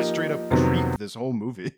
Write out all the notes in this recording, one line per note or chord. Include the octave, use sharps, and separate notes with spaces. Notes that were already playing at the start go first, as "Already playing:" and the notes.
Already playing: F3 A#3 D#4 G4
F2 C3 D#3 F#3 B3